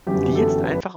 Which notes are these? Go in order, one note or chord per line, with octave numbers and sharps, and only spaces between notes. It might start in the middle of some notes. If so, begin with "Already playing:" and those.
G1 F#2 E3 G4
A4
B4